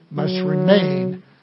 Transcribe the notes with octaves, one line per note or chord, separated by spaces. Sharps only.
F#3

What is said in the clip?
must remain